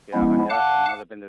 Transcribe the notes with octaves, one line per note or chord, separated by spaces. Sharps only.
F3 G#3 B3 C#4 E4
F5 F#5 A5 D6 F#6